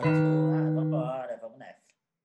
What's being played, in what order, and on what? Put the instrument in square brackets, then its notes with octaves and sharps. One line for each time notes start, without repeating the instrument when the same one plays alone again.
[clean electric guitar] D#3 B4